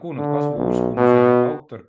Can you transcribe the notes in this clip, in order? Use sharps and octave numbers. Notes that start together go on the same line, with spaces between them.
D3
B1
B2